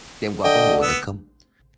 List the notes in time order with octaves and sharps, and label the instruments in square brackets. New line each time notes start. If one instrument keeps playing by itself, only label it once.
[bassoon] D3 [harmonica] D#5 G5
[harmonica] B3 E6